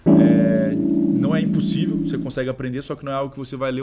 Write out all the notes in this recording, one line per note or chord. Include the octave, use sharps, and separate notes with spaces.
E3 G3 A3 C#4 D4 E4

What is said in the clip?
É, não é impossível, você consegue aprender, só que não é algo que você vai ler